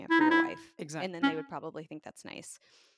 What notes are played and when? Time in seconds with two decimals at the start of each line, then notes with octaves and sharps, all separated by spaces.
0.10 E4
0.20 D#4
0.31 E4
1.23 C#4